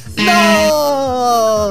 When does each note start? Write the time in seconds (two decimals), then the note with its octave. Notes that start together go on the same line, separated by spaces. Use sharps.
0.19 G#3